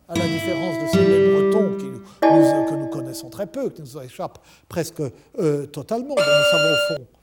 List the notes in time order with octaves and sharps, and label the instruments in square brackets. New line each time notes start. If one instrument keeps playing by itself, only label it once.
[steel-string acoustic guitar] E4
G3
[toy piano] E4 D5 D#5 G#5 A5
[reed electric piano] D5 [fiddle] F6